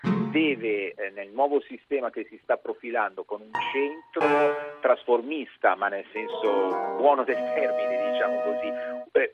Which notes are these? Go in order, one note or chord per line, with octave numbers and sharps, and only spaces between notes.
C#3 F3 F#3 G#3 A3
A#5
D3 G#5
A#4
A3 B3
C#4 E4 A#4
D#4 D5
G3 F4 F5 F#5
A#4
B3 D#5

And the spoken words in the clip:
deve eh, nel nuovo sistema che si sta profilando con un centro trasformista, ma nel senso buono del termine, diciamo così, eh,